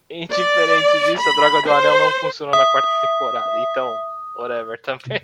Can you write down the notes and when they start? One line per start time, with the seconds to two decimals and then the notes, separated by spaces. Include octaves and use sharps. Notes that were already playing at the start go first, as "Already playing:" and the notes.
0.31 D5
1.19 B5
1.67 C5
2.53 E5 D#6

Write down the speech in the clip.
Indiferente disso, a droga do anel não funcionou na quarta temporada. Então, whatever também.